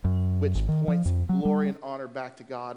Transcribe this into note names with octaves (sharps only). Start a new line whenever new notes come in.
F#2
G#1
D#3
F3
F2
F#3
G3